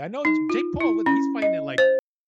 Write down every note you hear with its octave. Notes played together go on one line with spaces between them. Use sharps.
D#4
F4
E4
C#4
D#5
C5